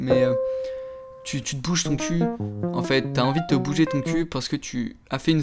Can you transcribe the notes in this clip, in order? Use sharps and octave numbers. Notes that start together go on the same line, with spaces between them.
C5
D#3
D#4
A#3
G#2
F3
E4
C#3
G5
F5
F#3
C5
E3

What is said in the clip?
Mais euh, tu, tu, te bouges ton cul. En fait, t'as envie de te bouger ton cul parce que tu as fait une